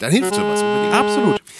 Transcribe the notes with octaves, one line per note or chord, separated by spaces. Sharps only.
F#3
G#3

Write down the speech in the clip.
Dann hilft sowas unbedingt. Absolut.